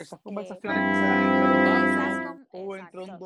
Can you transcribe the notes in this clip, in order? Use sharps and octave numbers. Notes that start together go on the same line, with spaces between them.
G2 F3 C4 E4